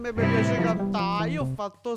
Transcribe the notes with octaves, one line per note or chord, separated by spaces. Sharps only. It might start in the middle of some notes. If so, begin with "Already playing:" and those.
G2 C3 E3 G3 B3 E4
A2
F3
G3
F3
E3
C3